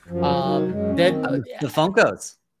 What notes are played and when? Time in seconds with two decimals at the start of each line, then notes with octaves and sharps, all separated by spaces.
0.08 F#2 F3
0.39 D#3 F#3
0.69 F#2 G#3
0.90 C#4
1.00 D#3 A#3
1.10 C4